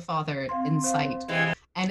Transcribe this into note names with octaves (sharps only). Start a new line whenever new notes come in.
C4 F5 C6
C5 F5
C3 E3 G#3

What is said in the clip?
father in sight. And